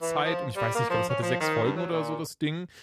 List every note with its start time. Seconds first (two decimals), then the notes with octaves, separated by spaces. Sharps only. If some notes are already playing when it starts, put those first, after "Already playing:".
0.01 E3
0.24 F3
0.56 G3
0.74 A#3
0.89 F3
1.08 C#4
1.21 F3
1.41 D#3
1.62 G2
1.76 F#3
1.91 A#2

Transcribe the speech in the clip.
Zeit. Und ich weiß nicht, ich glaube, das hatte sechs Folgen oder so, das Ding.